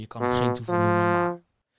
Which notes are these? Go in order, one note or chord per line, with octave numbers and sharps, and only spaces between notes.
B2
F3